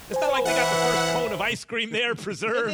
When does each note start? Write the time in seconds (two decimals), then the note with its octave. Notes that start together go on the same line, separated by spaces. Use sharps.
0.14 C5 G#5
0.45 E3 B4 E5 F#5